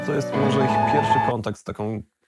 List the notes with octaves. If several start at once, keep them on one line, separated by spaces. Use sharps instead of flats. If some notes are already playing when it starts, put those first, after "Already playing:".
Already playing: B2 F#3 D4 D5
A2 G#3 B3
G#5
A5
G#5
A5
G#5
A5
G#5
A5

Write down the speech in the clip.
to jest może ich pierwszy kontakt z taką